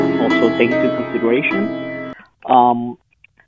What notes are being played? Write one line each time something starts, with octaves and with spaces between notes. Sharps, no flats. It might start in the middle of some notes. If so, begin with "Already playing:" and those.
Already playing: F2 C3 F3 G#3 C#4 E4
E4
D#4
E4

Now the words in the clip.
also take into consideration. Um,